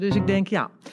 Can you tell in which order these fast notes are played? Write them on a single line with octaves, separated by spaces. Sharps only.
C3 G2 F#3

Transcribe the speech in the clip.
Dus ik denk ja,